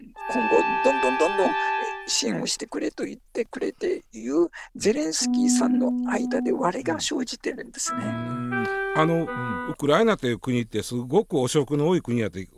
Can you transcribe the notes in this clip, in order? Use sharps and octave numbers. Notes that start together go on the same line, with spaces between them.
G4 G#5 A5
B3
E4
G4
B3